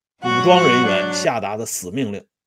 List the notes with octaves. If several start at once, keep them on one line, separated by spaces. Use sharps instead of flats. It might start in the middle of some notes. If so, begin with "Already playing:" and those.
G#2 F#3 F#4
F#4
D4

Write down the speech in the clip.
武装人员下达的死命令，